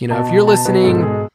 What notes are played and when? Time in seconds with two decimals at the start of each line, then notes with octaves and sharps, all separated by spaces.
0.10 B2 A5
0.29 B2
0.47 B2 A5
0.65 B2 B4
0.84 G#2 A4
1.02 G#3 G#4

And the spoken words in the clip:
You know, if you're listening,